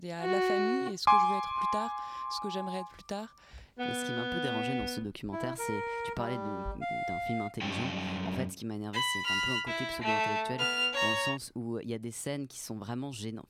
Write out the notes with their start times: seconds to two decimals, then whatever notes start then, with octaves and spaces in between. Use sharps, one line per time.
0.21 F#4
1.07 G#5 C6 D6
3.78 B3
5.32 E4
5.59 A#4
6.18 G3
6.81 F5
7.61 F#2 G3 C#4 G5
8.93 B5
9.24 B5 F6
9.67 E4
10.02 A3
10.58 B3 F6
10.93 C#5 A#5